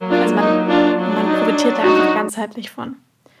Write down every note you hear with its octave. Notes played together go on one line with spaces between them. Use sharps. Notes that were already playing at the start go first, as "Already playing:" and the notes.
Already playing: F#3 A#3
D4 F4
D#4
D4 F4
F#3 D4
D#4
D#4 F#4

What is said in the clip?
also man, man profitiert da einfach ganzheitlich von.